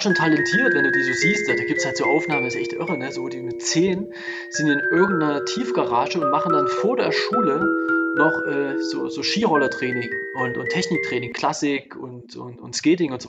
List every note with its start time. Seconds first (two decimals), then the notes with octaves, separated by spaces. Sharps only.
0.10 F4 G#6
0.23 B6
0.37 F4 A#6
0.52 G#6
0.65 F4 G6
0.79 G#6
0.93 F4 A#6
1.08 B6
1.22 G#4 C7
1.50 F4 B6
1.76 C5 B6
2.04 F4 C7
2.32 A#4 D7
2.60 F4
2.88 D5 C#7
3.16 F4
3.44 F4
3.71 D5
3.99 F4
4.27 F4 A#6
4.54 D5 G#6
4.69 G6
4.82 F#4 G6
4.97 F6
5.10 A#4 E6
5.39 F#4
5.67 F#4
5.93 D5
6.22 D5 D#6
6.50 F#4 E6
6.78 B4
7.06 G#4
7.33 B4 E6
7.60 E4 F6
7.89 E4 F6
8.17 B4 F#6
8.45 G#4
8.73 E4
8.99 A#4
9.27 A#4
9.55 A#4 G6
9.83 G4
9.92 B6
10.11 G4 A#6
10.39 A#4 A#6
10.66 A#4 B6
10.94 G4 C7